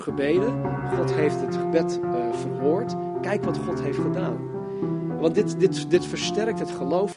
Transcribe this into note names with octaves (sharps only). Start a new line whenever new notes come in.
D2
C#3
C2
C3
F3
F3
F3
F3
C3
F3
F3
C3
D2
C3
E3
C3
G3
E3
B3
E3
D3
D2
F3
F3
F3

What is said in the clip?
gebeden, God heeft het gebed uh, verhoord, kijk wat God heeft gedaan. Want dit, dit, dit versterkt het geloof